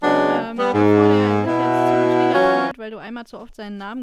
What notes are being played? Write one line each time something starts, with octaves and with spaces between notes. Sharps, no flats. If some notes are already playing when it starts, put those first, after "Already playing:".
C#3 F#3 G#3 B3 D4
G3 B3
G#2
B2 E4
E3 F#3 C#4 F4 F#4